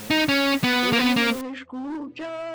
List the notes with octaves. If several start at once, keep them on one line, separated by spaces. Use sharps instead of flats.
D#4
C#4
B3
A#3
B3
A#3